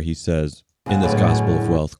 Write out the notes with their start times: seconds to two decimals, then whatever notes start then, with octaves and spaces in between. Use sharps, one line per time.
0.86 C#3 G#3 F#5
1.03 F#2 A2 D3 F#3 G#3 B3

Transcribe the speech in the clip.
he says in this Gospel of Wealth,